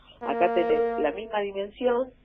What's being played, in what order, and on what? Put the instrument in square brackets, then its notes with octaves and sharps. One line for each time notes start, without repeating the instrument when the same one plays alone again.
[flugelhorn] A#3
[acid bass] A#4